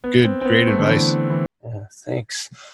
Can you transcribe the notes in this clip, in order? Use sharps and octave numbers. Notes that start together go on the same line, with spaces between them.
B3
C4
C4
B3
A3
D3
E3
E3